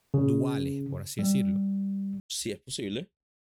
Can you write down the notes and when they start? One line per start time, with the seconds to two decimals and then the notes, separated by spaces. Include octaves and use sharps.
0.14 C#3
1.19 G3